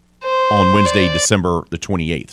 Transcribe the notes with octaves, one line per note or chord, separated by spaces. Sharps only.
C5
D5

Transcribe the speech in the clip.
on Wednesday, December the 28th.